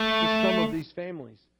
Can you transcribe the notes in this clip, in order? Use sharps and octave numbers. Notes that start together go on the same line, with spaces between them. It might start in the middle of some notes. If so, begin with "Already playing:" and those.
Already playing: A3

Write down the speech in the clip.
to some of these families